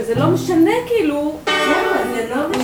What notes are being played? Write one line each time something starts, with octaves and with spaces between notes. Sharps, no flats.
B2 E3 C4
D4 F#4 G4 A4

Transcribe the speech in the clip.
שזה לא משנה כאילו, זהו, זה לא משנה.